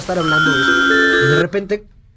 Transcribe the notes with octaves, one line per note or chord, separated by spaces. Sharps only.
E6
F6
F#6
C#4 G6
F#6
F4 G6
A4 A6
F4 G#6